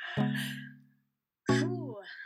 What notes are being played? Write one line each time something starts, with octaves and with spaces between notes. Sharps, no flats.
C#3 G#3 B3
B2 A3 C#4 F#4